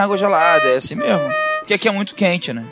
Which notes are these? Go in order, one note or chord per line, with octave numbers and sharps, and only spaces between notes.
D5
D#5
D5
D#5